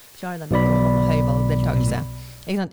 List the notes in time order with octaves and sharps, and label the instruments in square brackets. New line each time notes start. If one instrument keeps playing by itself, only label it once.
[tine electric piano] B1 B2 D5 B5